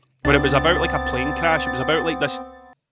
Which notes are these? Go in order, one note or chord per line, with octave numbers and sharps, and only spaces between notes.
C#2 B3 C4 D4 A6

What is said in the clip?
But it was about like a plane crash. It was about like this